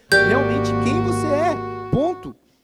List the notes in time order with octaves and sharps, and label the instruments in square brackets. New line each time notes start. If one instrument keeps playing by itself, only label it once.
[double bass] G#1 A#3 [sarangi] F#4 [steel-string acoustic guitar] G4 A#4 D5 [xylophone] G6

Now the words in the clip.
realmente quem você é. Ponto.